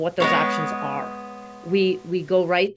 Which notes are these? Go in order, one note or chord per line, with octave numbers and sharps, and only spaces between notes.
G#3 B3 C#5